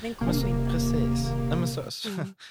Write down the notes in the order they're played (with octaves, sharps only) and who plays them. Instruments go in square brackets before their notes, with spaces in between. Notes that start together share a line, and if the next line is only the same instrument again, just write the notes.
[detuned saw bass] D#1 [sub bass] C3 [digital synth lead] A#3